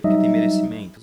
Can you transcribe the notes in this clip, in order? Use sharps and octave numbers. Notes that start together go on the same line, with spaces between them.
F#3 G3 D#4 D#5 E5